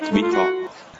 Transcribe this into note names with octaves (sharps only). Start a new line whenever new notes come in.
D#4
A3
F4
F#4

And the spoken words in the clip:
วิเคราะห์